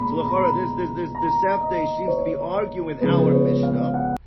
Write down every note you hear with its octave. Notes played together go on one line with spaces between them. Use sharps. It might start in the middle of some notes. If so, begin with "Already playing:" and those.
Already playing: A#2 G#3 B3 A#5 B5
B5
A#5
B5
A#5
D#5
C#5
C#3 F3 G#3 B3 B4
C#5
F5
F#5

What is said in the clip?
So lechora, this this this this Sefte seems to be arguing with our Mishnah.